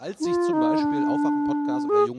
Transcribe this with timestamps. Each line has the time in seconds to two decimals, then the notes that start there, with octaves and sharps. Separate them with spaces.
0.20 D#4
0.25 F4
0.53 D#4
0.80 D4
1.89 G#4